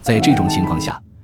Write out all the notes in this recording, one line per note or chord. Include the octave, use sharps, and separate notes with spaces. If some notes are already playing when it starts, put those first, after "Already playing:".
F5
G#1 G#2 D#3 F#3 E5
F#5
G5
A5
B5